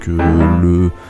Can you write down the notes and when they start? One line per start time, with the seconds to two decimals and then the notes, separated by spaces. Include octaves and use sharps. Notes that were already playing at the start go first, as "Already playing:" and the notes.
0.19 F2
0.26 G#2
0.33 B2
0.40 G2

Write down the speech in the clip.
que le